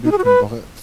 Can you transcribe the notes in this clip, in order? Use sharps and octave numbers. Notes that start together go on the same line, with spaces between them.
D#4
G#4
F#4
B4